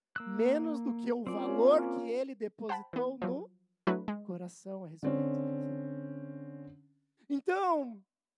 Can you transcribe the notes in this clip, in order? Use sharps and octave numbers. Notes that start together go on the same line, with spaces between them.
A#3 E6 F#6
A#3 C4 C#4 F4 D5
C5 F#5 G5 A5 B5
E3 B3
F3 F#3
F#3 A3 D4 E4 F#4 B4
G#3
D3 C4 C#4